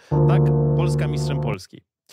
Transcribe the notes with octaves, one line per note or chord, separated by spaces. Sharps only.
D2 D3 F3 A#3